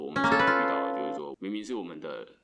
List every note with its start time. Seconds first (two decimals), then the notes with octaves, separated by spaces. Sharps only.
0.16 C#4
0.24 A#3
0.32 A4
0.39 B4
0.47 F4